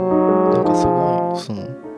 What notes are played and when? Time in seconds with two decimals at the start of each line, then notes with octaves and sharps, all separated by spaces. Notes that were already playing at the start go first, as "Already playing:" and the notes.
Already playing: F#3
0.11 D#4
0.29 G#3
0.46 G#4
0.64 F3 D#4
0.82 G#4
1.00 D#5